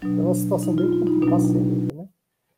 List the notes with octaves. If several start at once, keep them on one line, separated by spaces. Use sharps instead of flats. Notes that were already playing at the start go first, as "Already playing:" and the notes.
B2 F#3 D4
D#4
F4
F4
D#4
B2 D4
F#3